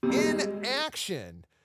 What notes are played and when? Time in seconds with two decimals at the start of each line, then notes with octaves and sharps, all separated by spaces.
0.03 C3
0.10 G3
0.16 G#3